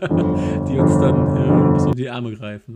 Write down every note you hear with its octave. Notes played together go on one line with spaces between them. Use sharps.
G1 F2 D3
G1 F2 D3
G1 F2 D3